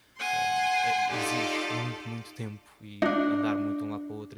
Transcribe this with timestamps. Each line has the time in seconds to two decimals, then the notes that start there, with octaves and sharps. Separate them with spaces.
0.18 F#5 G#5 C6
1.10 D#4 F4 G4 A4 D5
3.02 D4 D#4